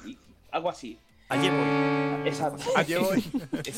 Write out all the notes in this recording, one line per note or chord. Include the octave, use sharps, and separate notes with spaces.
D3 C#4